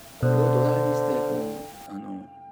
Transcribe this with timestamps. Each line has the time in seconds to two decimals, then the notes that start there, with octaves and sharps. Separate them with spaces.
0.23 B2 D3 C5